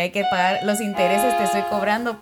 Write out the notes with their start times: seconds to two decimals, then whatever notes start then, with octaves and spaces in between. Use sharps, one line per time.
0.20 F#5
0.95 F4 G#4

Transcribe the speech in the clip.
hay que pagar los intereses, te estoy cobrando,